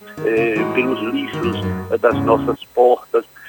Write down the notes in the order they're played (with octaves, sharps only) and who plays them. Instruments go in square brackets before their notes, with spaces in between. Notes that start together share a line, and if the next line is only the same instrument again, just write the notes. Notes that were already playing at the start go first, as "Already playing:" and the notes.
Already playing: [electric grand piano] G#3
[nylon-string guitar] D#3
C#3
[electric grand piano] A2 G#3 D#4 F#4 [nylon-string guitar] E3
[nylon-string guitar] D#3
F#2
G#2
F#2
[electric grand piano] E2 C#3 G#3 C#4 [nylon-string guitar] G#2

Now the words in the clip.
eh, pelos lixos das nossas portas,